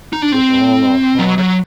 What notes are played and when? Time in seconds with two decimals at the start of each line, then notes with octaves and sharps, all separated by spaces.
0.13 D#4
0.22 D4
0.32 C4
1.19 F#3
1.38 F#3